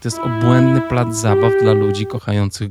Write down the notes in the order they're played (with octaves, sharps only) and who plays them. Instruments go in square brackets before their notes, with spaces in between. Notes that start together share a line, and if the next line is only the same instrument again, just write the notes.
[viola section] E4
G4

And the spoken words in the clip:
to jest obłędny plac zabaw dla ludzi kochających